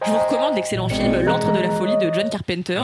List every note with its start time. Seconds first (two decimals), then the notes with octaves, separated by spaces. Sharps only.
0.01 C5 D#5 G5 G#5 A#5
0.71 A1 A#2
0.90 A#1 B2 G#3 C4 D5 C#7
1.26 E3 G#3 A#3 A#5 F#6
1.82 C#5 D#5